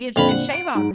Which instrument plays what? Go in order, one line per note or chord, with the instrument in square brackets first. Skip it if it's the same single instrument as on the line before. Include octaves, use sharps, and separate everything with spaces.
[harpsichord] F2 F5 B5 [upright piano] A#2 D3 C4
[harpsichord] F#5
[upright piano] D7
G#2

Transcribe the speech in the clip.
bir şey vardı.